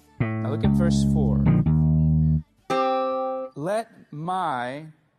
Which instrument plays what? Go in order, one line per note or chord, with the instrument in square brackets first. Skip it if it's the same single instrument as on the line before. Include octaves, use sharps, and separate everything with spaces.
[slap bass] A2
C#2
A#1 D3 D#3 F3
D#2
[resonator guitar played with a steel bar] C4 G4